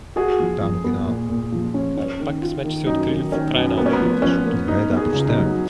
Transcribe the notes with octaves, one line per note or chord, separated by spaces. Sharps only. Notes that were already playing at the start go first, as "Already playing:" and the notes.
F#4 G#4
F3
F3
B3
A#2
A#2
F3
C#4
C#4
D#3
F4
D#3
F#2 D#4
D#3
D#3 C#4
F#2
A#3 B3
C#4
B3
F3
F3 C#4
A#3
B3 D#4
B3
G#4
C#2
D#4
F#3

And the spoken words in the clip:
тази новина Абе, пак сме, че се открили в Украина, а не тук, защото... Добре, да, прочетеме.